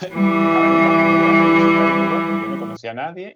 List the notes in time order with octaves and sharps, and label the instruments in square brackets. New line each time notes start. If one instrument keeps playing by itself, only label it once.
[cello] E3 G3